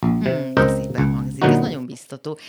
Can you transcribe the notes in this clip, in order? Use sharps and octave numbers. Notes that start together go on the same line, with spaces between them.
A#1
C3
C#2 C4 G4 A#4 D#5 G5
C#2
A#2 D3 F#3 B3 D#4 F#4